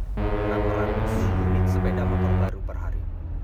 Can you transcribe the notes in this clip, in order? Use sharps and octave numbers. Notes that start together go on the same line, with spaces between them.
G#2
A2
F#2